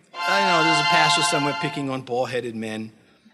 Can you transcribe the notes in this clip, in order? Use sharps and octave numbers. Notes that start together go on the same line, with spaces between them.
F5 A5 C6 F6 G6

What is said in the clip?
I know there's a pastor somewhere picking on bald headed men.